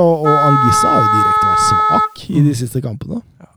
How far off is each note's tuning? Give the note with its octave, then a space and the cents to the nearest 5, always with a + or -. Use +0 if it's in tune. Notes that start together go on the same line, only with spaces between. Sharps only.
A4 -40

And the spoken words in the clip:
Og, og Angissa har jo direkte vært svak i de siste kampene.